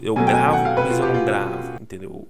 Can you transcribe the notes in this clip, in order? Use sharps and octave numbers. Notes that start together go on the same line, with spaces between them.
B2 F#3 A3 G#5
G5
G#5
F#5
F5
B4
F4
G4
F4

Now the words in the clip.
eu gravo, mas eu não gravo, entendeu?